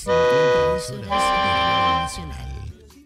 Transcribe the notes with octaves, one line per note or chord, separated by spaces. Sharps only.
B4 D#5
D5 G5 C6